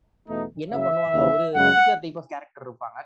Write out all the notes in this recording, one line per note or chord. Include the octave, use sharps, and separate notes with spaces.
E2 B2 A3 D#4
F#1 F#2 C#3 E5
D#2 C#3 E3
F#2 C#3 G#3 F#5